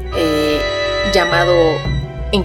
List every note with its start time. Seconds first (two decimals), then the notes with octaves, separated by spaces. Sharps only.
0.13 G2 E4 G#4 D5 E5 B6
1.31 C#3 C#5